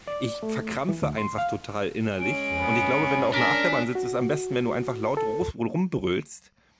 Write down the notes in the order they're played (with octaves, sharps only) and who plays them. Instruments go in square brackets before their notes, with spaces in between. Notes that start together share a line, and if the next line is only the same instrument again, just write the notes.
[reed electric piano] D5
A3
E3
D2
C6
F5
[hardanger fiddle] G#3 C#4 [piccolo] D7
[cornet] B3
[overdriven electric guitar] D4 [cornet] A#4 [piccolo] B6
[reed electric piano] F#4
A4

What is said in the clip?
Ich verkrampfe einfach total innerlich. Ja, und ich glaube, wenn du auf einer Achterbahn sitzt, ist es am besten, wenn du einfach laut rum- rumbrüllst.